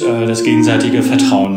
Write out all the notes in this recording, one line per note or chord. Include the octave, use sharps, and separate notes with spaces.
F4
D#4
C#4
C4
C#4
C4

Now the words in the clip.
äh, das gegenseitige Vertrauen